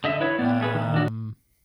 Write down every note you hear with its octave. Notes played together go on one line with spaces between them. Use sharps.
D3 D#5 E5
E4 B4 C#5
B3 D5
A3 G#4 B4
D#3
D4 F#4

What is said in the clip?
Um,